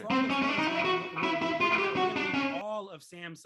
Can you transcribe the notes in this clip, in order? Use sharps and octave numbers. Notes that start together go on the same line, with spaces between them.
C4
C#4
C#4
D4
D#4
E4
F#4
E4
E4
F4
G4
F#4
D4
C#4